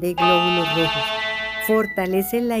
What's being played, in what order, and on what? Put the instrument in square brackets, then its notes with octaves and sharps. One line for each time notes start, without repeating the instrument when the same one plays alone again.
[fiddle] A3 [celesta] G#5 D#6 [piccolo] F7
[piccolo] B6
F#5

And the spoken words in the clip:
de glóbulos rojos. Fortalece la